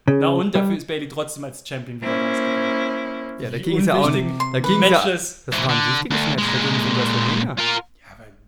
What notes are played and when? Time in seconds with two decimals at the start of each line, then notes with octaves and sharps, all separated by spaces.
0.08 C#3
0.55 G3
2.03 A#3 C#4 E4 C5
4.03 C3 D6
4.40 C6
4.64 B4
5.52 G#2 E3
5.69 D3
6.10 D2
6.38 A#2 G#3
7.59 F4 A#4